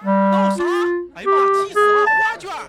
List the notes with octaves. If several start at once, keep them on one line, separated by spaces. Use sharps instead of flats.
G3
F4
G4
G#4
A5